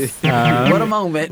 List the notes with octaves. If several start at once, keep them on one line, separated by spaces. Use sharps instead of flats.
D#3
D#3
G3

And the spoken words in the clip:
um, what a moment!